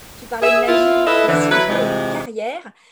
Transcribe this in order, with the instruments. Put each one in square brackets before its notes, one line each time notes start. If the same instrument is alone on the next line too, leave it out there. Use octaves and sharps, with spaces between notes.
[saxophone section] G#4 E5
B3 E4 F4
E4 A4 B4 D#5 E5
D3 E3
F#3 E4 B4
C3 E3 F3 G#3